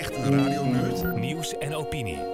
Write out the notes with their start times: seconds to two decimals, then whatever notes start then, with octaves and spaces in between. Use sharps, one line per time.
0.23 C#3 F#3
0.65 B2 F3
0.78 E3
0.88 F3